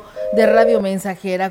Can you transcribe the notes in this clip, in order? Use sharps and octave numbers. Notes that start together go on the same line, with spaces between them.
C5 D#5
A#4 C#5